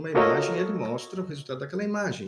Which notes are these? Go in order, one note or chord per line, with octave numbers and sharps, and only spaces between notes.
F4 F#4 A4 A#4 C#5 D#5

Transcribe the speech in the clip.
uma imagem e ele mostra o resultado daquela imagem.